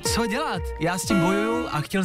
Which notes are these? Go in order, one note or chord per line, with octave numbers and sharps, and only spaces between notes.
A#4
C#4 E4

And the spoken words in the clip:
Co dělat? Já s tím bojuju a chtěl